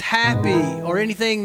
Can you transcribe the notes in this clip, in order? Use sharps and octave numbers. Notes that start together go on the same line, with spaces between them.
B2
G#2
D#3
E3